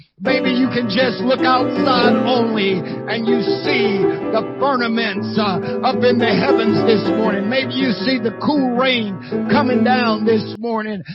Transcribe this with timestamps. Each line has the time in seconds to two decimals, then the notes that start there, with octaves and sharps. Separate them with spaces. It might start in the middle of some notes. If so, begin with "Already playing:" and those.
0.25 F#3 B3 D4
0.44 F#3
0.63 B2
0.82 B2
1.01 F#3
1.19 F#3
1.38 B2 C4 E4
1.57 B2 B3 D4
1.76 F#3 D4
1.85 C4
1.94 F#3 B3
2.02 A3 C4
2.14 B2
2.32 B2
2.52 E3
2.70 C3
2.90 C3
3.09 G3
3.27 E3 E4 G4
3.46 C3 E4 G4
3.64 C3 F#4 A4
3.79 G4
3.84 G3 F#4 A4
3.96 F#4
4.02 E3 E4 G4
4.21 C3 B3 D4
4.40 C3
4.59 G3
4.78 G3
4.96 G3
5.16 A2
5.35 A2
5.54 G3
5.63 B3
5.73 G3
5.91 A2 B3
6.10 A2
6.19 F#4 A4
6.29 G3
6.48 G3 E4 G4
6.66 A2 E4
6.76 D4 F#4
6.86 A2
7.04 F#3 C4 E4
7.24 F#3
7.43 B2
7.62 B2
7.80 F#3
7.99 F#3
8.18 B2
8.37 B2
8.56 F#3
8.75 F#3
8.94 B2
9.12 B2
9.31 E3 A3
9.45 A2 B3
9.60 B3
9.69 A2 A3
9.89 G3 B3
10.07 E3
10.26 A2